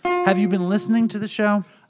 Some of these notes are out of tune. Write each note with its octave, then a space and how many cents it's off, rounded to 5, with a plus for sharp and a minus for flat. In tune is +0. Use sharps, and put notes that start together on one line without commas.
F4 +30